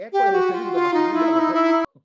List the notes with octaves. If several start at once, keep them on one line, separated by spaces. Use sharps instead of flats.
G4
F#4
F4
F4
D#4
E4
E4
D#4
E4